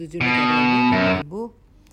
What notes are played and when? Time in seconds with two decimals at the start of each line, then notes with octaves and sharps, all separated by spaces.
0.21 B2
0.92 F#2